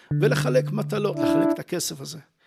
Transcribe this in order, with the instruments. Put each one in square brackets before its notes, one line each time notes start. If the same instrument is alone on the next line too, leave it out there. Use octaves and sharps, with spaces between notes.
[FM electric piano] D3
[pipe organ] D4 E4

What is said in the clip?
ולחלק מטלות, לחלק את הכסף הזה.